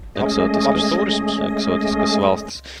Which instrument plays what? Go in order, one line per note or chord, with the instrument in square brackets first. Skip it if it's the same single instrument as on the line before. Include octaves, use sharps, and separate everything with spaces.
[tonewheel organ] G#3 A3 C#4 G#4 D#5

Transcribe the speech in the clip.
eksotiskas, eksotiskas valstis.